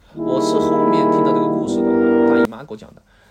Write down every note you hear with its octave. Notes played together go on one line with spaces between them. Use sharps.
D#3 G3 A#3 E4 G#4
G2 G3 B3 E4 A#4